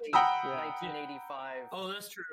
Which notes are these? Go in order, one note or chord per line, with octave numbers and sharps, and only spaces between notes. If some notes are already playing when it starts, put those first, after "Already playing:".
F#5 G5 A#5 B5 D#6 E6